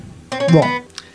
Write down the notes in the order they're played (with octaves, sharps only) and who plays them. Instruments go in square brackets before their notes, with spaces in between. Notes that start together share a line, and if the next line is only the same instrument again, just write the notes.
[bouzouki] C4
C#4
C4
B3